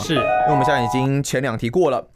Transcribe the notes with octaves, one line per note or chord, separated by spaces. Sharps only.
G#4
D#5
F#5
G#5
B5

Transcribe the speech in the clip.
是，因为我们现在已经前两题过了。